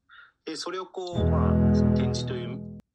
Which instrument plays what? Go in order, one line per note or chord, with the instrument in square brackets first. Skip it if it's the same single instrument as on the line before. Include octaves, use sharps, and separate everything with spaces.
[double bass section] E2 B2 G#3